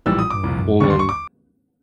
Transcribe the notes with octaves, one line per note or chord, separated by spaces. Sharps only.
A#1 A2 E3 G3 E6
D#6
D6
C2 A#2 F3
D#2 D3 G3 C#6
C6
C#6
D6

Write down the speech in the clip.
嗯，我们